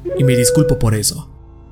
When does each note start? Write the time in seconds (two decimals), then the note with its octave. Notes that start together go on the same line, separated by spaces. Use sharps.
0.05 F4
0.10 C#5
0.15 F#4
0.20 B4